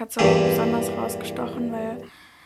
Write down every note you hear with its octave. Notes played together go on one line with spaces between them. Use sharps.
E2 G2 A#2 E3 G4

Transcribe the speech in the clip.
hat so besonders rausgestochen, weil